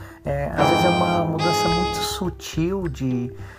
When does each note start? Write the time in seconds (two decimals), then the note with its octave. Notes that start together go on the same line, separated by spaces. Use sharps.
0.58 F2 G#2 E3 G5
1.39 G#4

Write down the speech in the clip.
É, às vezes é uma mudança muito sutil de,